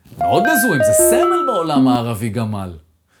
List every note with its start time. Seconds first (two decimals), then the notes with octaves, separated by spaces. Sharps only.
0.21 F5
0.45 G6
0.80 D#5
0.99 F4
1.23 E6
1.76 C4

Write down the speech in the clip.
מאוד מזוהים, זה סמל בעולם הערבי גמל.